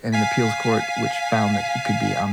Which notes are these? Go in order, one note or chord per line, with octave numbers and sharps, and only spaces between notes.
F5 G#5 B6